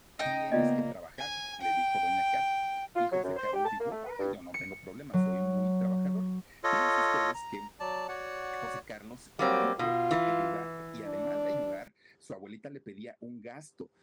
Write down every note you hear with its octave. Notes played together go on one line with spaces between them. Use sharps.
D#4 D#5 G5
C#3 A#3 B3 F4 D5 D#5
G#5
G5
F4
F#3
F#2
C5
G4
A5
A#3
A3
B4
G2
C#7
F#3
F4 A4 C#5 D#5
A#5
F#3 D5 A5
F#4 C#5 D5 F#5
F#3 G3 A#3 C4
B2 F4
E3
D4